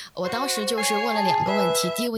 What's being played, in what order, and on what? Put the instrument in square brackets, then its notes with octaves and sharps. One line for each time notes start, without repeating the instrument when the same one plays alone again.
[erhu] F#4 [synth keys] C5
[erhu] C#5 [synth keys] G#5 C7
[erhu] G#4 [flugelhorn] A5
[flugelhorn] B4 [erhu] E5